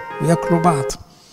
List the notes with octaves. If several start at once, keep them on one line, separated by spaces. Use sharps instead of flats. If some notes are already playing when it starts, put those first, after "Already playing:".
Already playing: A#4 C5
G#4
A#4
C5
G#4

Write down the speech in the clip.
وياكلوا بعض.